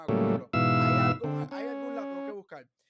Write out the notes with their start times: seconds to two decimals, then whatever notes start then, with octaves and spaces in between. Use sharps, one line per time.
0.09 A2 C#3 F#3 G3 A3 A#3
0.53 G#2 B2 E3 E5 F5 E6
1.24 D3 C4
1.52 C#4